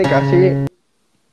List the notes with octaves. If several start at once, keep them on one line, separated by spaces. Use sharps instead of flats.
C#3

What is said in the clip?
nih kasih